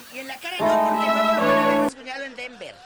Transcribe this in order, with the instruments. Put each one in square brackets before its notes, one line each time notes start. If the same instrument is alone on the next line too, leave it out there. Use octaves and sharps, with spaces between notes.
[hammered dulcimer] G#3 A3 E4 [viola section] D#4
[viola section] E5
[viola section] E3 B4 C#5 [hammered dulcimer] D4 D5